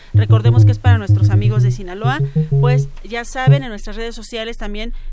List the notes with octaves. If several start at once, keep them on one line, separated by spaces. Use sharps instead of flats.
G#2
A2
A#2
A2
G#2
G2
G#2
G#2
G#2
A#2
B2
C3
C#3
D#3
C#3
C#3